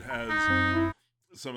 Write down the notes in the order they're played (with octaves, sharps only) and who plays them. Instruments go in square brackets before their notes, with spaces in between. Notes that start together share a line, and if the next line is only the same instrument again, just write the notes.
[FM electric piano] A#5
[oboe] D#4
[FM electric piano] F#2 C4
[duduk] E4